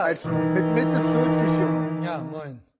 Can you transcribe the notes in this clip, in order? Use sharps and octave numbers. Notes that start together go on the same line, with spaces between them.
D#3 E3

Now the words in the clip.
Als, mit Mitte 40, Junge. Ja, moin.